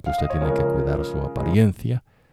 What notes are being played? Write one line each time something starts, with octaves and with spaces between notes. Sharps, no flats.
F5
D#5
C#5
C#3 F3 G#3 A#4
C#3 F3 G#3